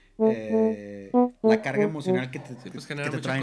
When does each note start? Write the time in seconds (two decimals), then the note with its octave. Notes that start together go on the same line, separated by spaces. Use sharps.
0.20 A3
0.51 A3
1.14 B3
1.44 A3
1.75 G#3
2.06 F#3